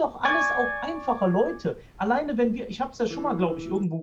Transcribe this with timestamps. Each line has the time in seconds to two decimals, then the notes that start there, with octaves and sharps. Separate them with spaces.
0.25 D5 G#5 C#6
3.11 E3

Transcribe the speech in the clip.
doch alles auch einfacher, Leute. Alleine wenn wir, ich habe es ja schon mal, glaube ich, irgendwo